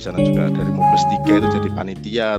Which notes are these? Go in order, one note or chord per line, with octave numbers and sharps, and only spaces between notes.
D3 G3 C#5
C#4
G#5
D#4
G2 G#3 G#4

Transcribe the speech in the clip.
sana juga dari Mubes 3 itu jadi panitia